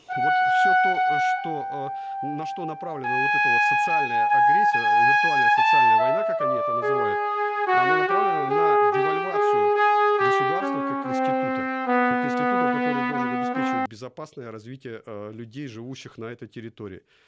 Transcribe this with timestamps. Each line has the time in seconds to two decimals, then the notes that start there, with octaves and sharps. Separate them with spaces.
0.10 F#5
0.94 F#5
1.35 G5
3.04 G#5
3.88 G#5
4.30 G#5
4.72 G#5
5.56 A5
5.98 E5
6.40 D5
6.82 G#4
7.66 F#4
8.08 G4
8.50 G#4
8.93 G4
9.34 G#4
9.76 G#4
10.19 G4
10.61 C#4
11.02 C4
11.87 B3
13.13 B3
13.54 C4